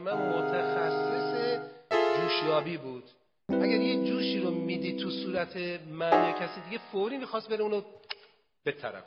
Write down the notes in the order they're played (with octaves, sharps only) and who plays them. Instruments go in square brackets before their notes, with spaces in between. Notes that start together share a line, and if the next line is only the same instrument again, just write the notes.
[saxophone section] C3 D#3 D#4 G#4 F5 F#5
[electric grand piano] F4 G#4 A4 E5
[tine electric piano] G3 C4 E4 B4
[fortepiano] D4 D#4 F#4 G#4 C5 E5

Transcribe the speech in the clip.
من متخصص جوشیابی بود. اگر یه جوشی رو میدی تو صورت من یا کسی دیگه فوری می‌خواست بره اونو بترک